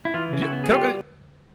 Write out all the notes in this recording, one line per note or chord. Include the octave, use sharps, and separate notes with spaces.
E4
E3 F4
C#3
E4 F#4
B3
G#4
G3 F4 G4